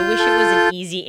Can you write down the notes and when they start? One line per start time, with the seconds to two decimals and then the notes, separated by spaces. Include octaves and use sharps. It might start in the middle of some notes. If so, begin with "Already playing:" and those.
Already playing: F4 G6
0.19 A4